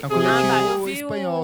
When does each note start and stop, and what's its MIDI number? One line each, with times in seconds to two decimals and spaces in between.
0.11 0.65 48
0.11 0.76 68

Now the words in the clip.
É um coletivo ah, tá, eu vi espanhol.